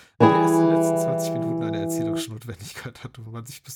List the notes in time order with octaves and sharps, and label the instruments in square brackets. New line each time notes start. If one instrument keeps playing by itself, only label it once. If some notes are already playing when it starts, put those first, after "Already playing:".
[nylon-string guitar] E3 G3 E4 G#4